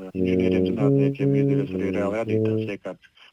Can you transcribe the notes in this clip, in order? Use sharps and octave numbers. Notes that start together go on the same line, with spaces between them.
F#2
C#3
C#3
F#2
A2